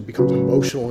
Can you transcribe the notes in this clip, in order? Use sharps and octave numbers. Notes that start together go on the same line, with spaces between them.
C#3 F#3 B4